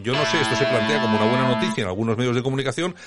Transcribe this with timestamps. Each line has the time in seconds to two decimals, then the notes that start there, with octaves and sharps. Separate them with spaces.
0.14 A3 E4